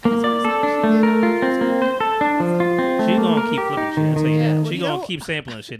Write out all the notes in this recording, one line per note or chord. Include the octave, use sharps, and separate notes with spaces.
A#3
D5
A4
D4
A3
A#4
F4
C4
A#3
C5
A4
D4
F3
F4
C4
A3
A#3
A#4
G4
D#4
D#3
D#3